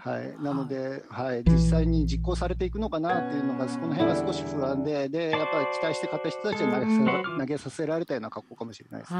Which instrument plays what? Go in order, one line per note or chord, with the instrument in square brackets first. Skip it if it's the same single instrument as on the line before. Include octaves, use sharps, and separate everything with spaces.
[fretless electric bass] A#1 E3
[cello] B2 C#4 [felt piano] B4 F#5 G#6
[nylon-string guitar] E2 D3 G3 [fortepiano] E4
[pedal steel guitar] F#4 C5 D5 A5
G#3 A4
A3
F#3 F#4 B4 C5 F#5
E3 F4 D6 F6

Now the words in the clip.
はい。なので、はい、はい、実際に実行されていくのかなっていうのが、そこの辺が少し不安で、で、やっぱり期待して買った人たちは投げさ投げさせられたような格好かもしれないですね。